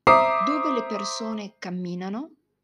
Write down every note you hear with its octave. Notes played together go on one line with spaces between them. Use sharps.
C5 E5 A#5 D6 D#6 C7